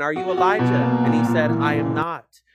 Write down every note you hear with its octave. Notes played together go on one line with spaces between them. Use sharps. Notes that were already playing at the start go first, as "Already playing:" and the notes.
F#4
F#4
B2
A#3
A#2
A#2
E3
F#1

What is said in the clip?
Are you Elijah? And he said, I am not.